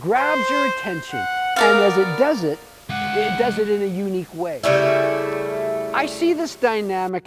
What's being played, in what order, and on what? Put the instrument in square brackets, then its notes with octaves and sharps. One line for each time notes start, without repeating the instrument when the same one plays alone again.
[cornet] C5
F#5
[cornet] B3 [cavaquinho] A#4 D5 F5
[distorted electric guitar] G#3 F5 [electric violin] F#5
[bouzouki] C#3 G3 A3 E4